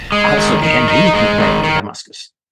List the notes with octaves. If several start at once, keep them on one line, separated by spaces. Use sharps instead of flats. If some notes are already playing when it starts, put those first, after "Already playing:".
G#3
D#3
D#3
D#4
G#3
D#3
D#3